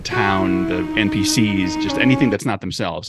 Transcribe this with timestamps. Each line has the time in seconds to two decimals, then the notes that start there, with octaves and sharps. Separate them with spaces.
0.11 F#4
0.42 E4
0.71 D#4
1.59 D#4
1.89 C#4